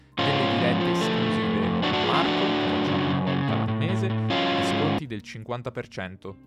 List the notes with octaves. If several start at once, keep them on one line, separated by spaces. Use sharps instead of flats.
G#2 C#4 F4
G#2
F3
F3
D3 A3
F2
F2
F2
A2 D4 F#4
D4 F#4
F3 F4 G#4
C#4 F4
A2 D4 F#4
A2
F#2
C#3
F#2
C#3
A2
A2
A2
A2
F#3 C#4 F4
G#2
G#2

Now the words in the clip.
delle dirette esclusive con Marco, che facciamo una volta al mese, e sconti del 50%